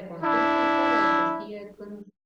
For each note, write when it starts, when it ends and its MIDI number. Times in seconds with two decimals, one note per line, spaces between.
0.23 1.47 62
0.23 1.47 64